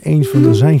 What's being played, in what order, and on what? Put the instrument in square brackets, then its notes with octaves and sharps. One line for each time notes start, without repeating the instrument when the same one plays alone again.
[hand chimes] G4
[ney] D4
[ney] E4 [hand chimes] G4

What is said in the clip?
eens van er zijn